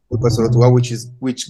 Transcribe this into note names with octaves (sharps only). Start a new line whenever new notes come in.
A2
C3
A2
A3
B2